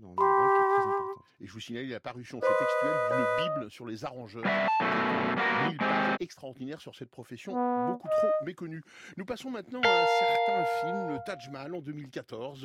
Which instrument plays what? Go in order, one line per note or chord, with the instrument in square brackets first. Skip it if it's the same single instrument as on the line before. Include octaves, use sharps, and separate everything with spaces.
[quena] G4 [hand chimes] B5 C6
[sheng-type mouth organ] B4 [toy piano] C5 C6 [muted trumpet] D#5
[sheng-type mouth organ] B4 [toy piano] C#5
[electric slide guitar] G3 B3 D#5 E5
A5
F#2 B2 A3
G3 A#3 B3 C#4 F#4 A#4
G#3 C4 G4
[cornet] B3
D#5
[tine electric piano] A#4 A5 A#5 [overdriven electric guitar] F5